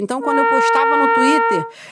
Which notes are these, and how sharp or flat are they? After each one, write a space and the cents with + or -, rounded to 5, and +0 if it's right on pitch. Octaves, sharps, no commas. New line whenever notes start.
A#4 -25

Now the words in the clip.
Então quando eu postava no Twitter,